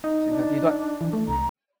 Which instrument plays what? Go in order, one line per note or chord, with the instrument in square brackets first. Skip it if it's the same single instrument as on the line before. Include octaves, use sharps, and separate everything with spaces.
[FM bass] D#4
[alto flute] D4
[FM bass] E3
A3
[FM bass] C2 [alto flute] A#5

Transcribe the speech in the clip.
先看第一段。